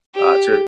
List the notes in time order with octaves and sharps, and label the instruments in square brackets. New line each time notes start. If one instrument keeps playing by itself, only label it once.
[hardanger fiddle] G4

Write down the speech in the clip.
啊，这